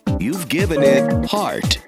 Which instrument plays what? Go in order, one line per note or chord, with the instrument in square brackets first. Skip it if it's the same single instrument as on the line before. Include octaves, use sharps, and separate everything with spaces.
[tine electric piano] D#3 A#3 [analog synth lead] C#5